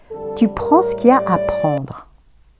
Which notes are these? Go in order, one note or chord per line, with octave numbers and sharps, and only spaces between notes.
F2 D3 G3 A4
A2 G3 A#4
A2 G3 D5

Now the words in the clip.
tu prends ce qu'il y a à apprendre.